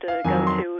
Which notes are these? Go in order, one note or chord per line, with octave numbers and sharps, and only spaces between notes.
F5
F2 D#3 F#3 G#5
C6